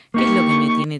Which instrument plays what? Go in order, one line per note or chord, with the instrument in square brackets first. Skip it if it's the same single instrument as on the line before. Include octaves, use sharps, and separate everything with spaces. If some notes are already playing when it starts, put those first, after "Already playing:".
[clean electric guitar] A#3 D#4 G4 [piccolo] C#6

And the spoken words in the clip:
qué es lo que me tiene